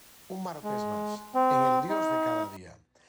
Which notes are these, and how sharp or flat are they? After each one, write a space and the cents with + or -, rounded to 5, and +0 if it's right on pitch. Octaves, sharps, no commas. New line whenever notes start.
G#3 +15
C4 -20
D#4 +35